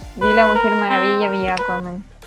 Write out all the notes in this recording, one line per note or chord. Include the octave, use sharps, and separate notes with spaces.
B4
A#4
C4
A#4
B4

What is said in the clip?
Vi la Mujer Maravilla, vi Aquaman.